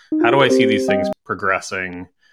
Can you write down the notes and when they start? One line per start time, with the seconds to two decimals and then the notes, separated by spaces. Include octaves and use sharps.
0.12 D#4
0.21 F4
0.30 G4
0.41 A#4
0.49 C4 G4 C5
0.88 G3 D#5 G5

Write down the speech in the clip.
How do I see these things progressing?